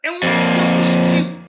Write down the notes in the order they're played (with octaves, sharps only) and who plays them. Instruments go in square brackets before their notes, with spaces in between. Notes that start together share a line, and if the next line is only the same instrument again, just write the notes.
[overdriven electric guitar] F2 A#3